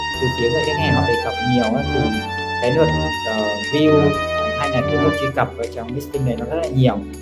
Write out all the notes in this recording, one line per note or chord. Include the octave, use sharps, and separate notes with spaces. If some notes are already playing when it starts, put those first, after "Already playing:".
Already playing: A#5
F#2 D3 A5
G5
D#2 D3 G5
A5
D#2 D#3 A#5
F#2 D3 D#5
F#2 D3 D5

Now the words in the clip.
từ phía người khách hàng họ đề cập nhiều ấy, thì cái lượt uh, view hay là cái lượt truy cập ở trong listing này nó rất là nhiều